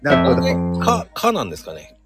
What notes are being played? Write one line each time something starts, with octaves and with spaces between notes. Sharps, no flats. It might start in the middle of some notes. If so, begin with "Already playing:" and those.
F2 E5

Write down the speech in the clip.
なるほど。か、かなんですかね。